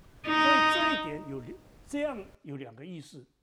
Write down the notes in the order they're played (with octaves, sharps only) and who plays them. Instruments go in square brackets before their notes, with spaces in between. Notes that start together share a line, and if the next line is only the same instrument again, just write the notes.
[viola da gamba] D#4